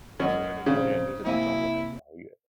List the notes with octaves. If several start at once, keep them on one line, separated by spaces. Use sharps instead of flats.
F#2 C#5 D#5
A#2 C#3 F3 C4
C3 A#3 E4 G#5